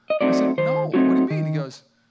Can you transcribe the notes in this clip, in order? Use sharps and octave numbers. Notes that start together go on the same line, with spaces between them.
D#5
F#3 A3 C4 D#4 D5
D#3 C5
F#3 A3 C4 D#4 F#4
D#3